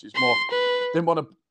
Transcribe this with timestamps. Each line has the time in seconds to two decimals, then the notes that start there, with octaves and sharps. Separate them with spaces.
0.15 C6
0.51 B4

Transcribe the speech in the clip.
it's more didn't want to.